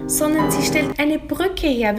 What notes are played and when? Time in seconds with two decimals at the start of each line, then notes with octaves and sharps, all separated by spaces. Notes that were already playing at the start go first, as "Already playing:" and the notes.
Already playing: C3 D#3
0.39 E1 E2 C3 D#3 G#3 B5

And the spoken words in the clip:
Sondern sie stellt eine Brücke her.